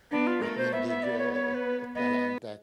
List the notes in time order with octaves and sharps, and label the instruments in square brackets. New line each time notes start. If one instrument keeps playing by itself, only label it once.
[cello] B3 [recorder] D4
[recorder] F4
[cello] A3 [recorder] A#4
[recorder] C5
[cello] B3 [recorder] E5
[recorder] E5
D5
C#5
C#5
B4
[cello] B3 [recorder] D#5